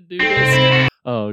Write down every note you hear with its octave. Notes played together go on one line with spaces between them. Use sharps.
C4 D#4 A4
C3 D#4 C5
C4 E4 C5
F#4 A4